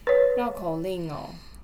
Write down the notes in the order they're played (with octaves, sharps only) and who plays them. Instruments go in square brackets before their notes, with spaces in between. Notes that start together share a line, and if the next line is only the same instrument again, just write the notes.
[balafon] B4 C#5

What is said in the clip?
绕口令哦，